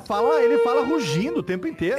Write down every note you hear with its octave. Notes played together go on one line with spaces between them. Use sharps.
A#4